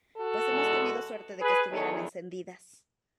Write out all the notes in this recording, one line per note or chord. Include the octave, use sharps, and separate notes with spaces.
F#4 A4
E2 B2 G#3
G#4 B4
E2 D#3 G#3 A4 C#5